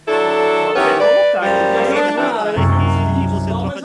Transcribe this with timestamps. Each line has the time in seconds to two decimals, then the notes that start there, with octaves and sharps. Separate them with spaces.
0.08 F#3 D4 E4 A4
0.76 D#3 E3 B3 C#4 G4
1.00 B4 D5
1.42 F#2 F3 G3
1.95 D4
2.17 D#3 E3 G3 D4
2.55 B1 F#2 C3 E4 C#6 A6